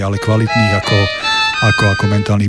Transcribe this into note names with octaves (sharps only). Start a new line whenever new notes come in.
A#4
E5 G#5
D5 D#5
A5 E6
D#6 G6
A4